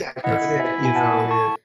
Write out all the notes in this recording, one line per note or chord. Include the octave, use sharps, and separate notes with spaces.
E4 D#5 F#5
E5 G#5
G#5
F#5 A5
A5 C#6